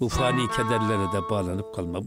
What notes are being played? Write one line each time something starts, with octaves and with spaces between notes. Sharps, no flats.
D#2 F#4 C#6
A3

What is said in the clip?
Bu fani kederlere de bağlanıp kalma.